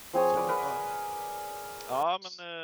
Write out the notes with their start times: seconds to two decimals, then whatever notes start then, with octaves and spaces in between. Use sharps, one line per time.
0.13 F3 C4 G#4 C#5
0.36 B4 D5 F#5
0.48 A#4 B4